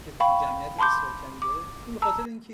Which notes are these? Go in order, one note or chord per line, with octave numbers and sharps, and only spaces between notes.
F5 G5 B5 C#6
A5 B5 C6 D6 G6
D6
A5 A#5 E6